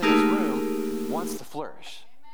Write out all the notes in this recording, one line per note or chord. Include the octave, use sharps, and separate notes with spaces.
A3 A#3 D#4 G4 G#4 A#4